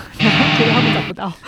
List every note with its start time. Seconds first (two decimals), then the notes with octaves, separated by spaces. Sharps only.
0.20 G2 D#3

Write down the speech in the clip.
然后结果他们找不到，